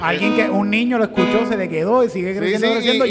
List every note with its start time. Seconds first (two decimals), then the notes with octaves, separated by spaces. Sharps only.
0.21 B3 D#4
1.16 G#3 B3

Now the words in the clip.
Alguien que, un niño lo escuchó, se le quedó y sigue creciendo, sí, creciendo, y,